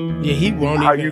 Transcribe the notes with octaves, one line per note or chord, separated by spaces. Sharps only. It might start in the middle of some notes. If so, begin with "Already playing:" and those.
Already playing: E3
D#2
D#2
C#3
C#3